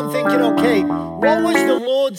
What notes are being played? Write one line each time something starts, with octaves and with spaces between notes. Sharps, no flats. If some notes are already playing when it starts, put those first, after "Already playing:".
Already playing: D3
D5
G3 D4
E4
E2 D4
E2
A3 E4
E4
C#4 F#4